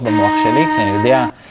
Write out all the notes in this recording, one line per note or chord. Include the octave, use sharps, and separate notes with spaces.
D#4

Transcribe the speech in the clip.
במוח שלי, כשאני יודע